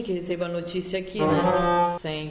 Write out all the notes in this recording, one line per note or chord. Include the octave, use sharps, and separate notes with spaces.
D#3
G2
F3
F#3
F3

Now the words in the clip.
que recebo a notícia aqui, né? Sem